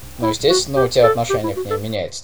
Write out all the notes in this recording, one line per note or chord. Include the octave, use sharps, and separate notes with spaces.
E4
F#4
G4
A4
G4
E4
F#4
A4